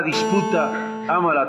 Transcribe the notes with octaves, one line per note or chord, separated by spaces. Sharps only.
A3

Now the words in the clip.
la disputa, ama la